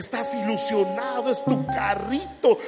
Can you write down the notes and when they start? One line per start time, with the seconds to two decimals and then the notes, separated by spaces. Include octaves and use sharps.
0.16 C#4
1.47 D3 C4
1.67 C#2 G5